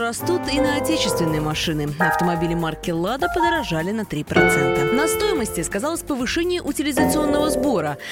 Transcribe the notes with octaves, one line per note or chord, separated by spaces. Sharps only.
A2 C4 D4 G4
A1 G2 G#3 E4 B4 C5 G5
B2 G3 A#4
A#4 D#5 G5 G#5
F5
A#5
F3 A4 F#5
D#1 F2 E4 C5 D5 F#5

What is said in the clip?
растут и на отечественные машины. Автомобили марки Lada подорожали на 3 процента. На стоимости сказалось повышение утилизационного сбора,